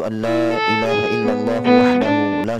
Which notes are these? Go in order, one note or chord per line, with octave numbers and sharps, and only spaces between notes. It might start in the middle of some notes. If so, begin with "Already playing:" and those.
E4
A4
G#4
B3
B3
D4